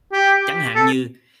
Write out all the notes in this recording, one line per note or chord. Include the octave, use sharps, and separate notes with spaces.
G4
A4